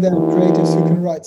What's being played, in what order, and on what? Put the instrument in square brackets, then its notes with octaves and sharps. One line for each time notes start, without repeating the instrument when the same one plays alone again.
[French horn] D#2 [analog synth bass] E3